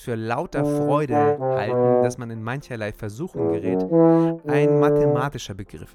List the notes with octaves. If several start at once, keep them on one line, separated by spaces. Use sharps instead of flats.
D3
D3
C3
B2
E2
F#2
E3
D3